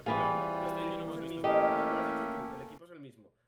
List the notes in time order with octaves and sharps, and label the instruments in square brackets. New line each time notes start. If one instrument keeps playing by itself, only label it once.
[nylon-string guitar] E3 C4 G#4 [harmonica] G3 [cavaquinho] F4 B4
[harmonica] A3 A#3 C#4 [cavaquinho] G4 [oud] D#5